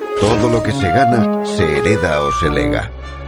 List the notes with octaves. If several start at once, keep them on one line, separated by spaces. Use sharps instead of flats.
G#4
D#4
C#3
F5
G#3
G#4
B4
D6
D3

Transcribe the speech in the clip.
todo lo que se gana, se hereda o se lega.